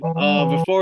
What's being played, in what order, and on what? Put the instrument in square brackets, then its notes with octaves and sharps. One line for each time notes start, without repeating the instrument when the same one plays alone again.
[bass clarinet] E3
E3
G3
E3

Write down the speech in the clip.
uh, before